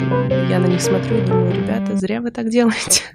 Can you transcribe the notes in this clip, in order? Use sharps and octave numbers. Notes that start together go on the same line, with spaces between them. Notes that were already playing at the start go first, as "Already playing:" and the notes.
Already playing: C3
B4
C3 C5
G4
D4
A#4
B2 A#4
A4
G3 G4